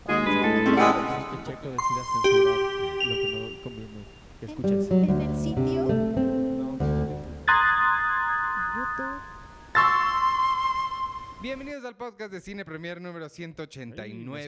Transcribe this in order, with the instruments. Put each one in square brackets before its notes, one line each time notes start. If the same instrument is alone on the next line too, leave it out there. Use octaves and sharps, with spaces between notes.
[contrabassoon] D#2 [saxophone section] G#3 [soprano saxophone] G#4
[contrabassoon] G2 [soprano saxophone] B4
[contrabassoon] A2 [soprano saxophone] A4
[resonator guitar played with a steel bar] C4 C#4 G#4
[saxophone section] E3 G3 G#3 [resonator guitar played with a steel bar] F#5 G#5
[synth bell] C6
G4
F7
[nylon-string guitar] G3
F#3
D2
C3
A3
C4
D2
[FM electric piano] A#5 C6 D#6 F#6 G#6 A6
[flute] C6 [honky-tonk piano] C#6 E6 A6